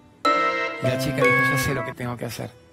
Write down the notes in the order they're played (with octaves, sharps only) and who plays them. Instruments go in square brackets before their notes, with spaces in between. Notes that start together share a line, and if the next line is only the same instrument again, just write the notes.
[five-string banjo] D4 [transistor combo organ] E4 A#4 C5 [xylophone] E6
[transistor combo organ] C3 [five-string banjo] E5
[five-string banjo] B4 [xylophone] C#6 C#7 [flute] G#6
[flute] E4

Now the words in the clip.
Y la chica dijo, ya sé lo que tengo que hacer.